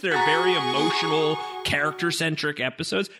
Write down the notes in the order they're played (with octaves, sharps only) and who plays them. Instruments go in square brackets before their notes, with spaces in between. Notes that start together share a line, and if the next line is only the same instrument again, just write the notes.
[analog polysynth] F#4 [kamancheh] G#4 [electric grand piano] A#5 A6 B6 [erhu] C#6